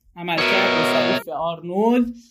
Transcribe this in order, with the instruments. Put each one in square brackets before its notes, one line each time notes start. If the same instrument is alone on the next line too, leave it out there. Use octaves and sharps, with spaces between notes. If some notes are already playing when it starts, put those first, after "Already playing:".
[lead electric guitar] B2 [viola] A#4 [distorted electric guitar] C#5 E5